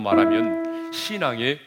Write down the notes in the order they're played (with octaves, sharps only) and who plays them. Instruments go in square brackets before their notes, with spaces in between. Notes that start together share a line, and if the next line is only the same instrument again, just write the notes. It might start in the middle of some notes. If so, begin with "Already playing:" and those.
[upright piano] E4